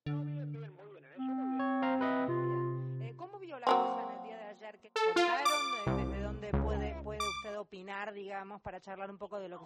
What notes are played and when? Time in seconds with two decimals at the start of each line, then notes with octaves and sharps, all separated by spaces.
0.06 D3
1.17 C4
1.59 C#5
1.82 C5 F5 A#5
2.01 B4 D#5 E5
2.28 C3 F4
3.67 F#3 A#3 C4
4.96 A4
5.16 F4
5.45 D6
5.86 C2
6.53 C#2
7.20 D6